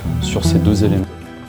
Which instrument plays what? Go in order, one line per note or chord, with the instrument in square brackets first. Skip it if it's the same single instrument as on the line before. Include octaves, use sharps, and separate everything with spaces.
[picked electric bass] D#1 B1 E2
D2 F#3
[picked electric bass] F2 [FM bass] E3
[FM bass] F#2
[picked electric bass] C3 E3 F3